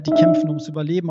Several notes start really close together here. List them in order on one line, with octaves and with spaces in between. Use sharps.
D#4 E5 D4